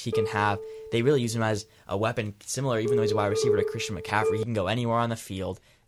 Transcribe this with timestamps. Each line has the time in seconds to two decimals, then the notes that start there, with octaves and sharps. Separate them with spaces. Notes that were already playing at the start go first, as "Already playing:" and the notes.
0.13 A4
2.85 G#4
3.08 A4
3.31 A4
3.42 G#4
3.53 A4
4.22 A4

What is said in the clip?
he can have. They really use him as a weapon, similar, even though he's a wide receiver to Christian McCaffrey. He can go anywhere on the field.